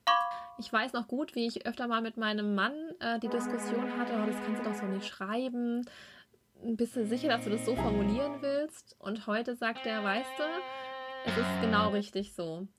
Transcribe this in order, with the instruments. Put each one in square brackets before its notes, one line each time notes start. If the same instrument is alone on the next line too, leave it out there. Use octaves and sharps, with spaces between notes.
[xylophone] F5 B5 C#6 D6 G#6
[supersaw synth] G#3 B3
[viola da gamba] A#2 C4 D#4
[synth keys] C2 C3 F#3 [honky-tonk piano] E4 G#4 A#5
[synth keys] D6
[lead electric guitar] C4
[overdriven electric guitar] F#2